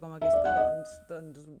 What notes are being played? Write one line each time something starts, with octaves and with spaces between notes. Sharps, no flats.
E5
D5
F#5
D#5